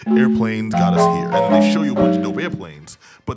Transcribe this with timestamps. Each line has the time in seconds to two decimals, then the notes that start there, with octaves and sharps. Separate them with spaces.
0.06 A3 F#4
0.73 F3 F5 G5
0.96 G#4 D5 E5 G5 C6
1.32 B4 C#5 F5 A#5
1.48 G#3 D4 C#5 E5 G#5
1.96 F#3 B3 D#4 G4 C#5 D5